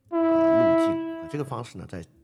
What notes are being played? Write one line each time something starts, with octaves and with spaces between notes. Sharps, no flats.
E4